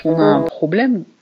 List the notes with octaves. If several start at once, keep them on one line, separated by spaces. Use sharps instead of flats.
E3
G#3
E3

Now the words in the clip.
on a un problème,